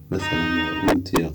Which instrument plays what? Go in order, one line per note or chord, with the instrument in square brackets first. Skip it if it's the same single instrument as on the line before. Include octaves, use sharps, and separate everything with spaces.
[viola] D#4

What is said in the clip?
mathala maa uutiya